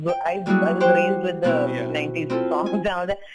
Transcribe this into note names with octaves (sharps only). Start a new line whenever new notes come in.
G5
F#3 G3 A#3 E4 F#4 G#4
G4 C5 F#5 G5
B2 B3 C4 E4
C4 E4 F4 A4
G#5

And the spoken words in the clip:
I I was raised with the Yeah. 90s songs and all that.